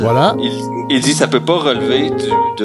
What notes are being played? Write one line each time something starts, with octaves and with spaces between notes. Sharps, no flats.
A#4
A#2 G#3 C4
D#3 A#3
A#2 G#3 C4 G#4
G4
G#4
A#4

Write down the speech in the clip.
Voilà. Il, il dit ça peut pas relever du, de